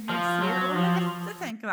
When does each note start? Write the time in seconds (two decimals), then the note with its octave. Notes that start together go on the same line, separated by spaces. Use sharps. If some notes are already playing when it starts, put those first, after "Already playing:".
0.09 F3
0.42 F#3
0.75 F3